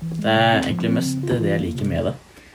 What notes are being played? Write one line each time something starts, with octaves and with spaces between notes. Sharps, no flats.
E3
G#3
C3
C4
F3
C4
C#3
F4
E3
A#3
C3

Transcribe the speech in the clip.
Det er egentlig mest det jeg liker med det.